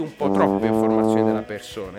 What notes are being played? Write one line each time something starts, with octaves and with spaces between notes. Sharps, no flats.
G2
A2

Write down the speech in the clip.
un po' troppe informazioni della persona,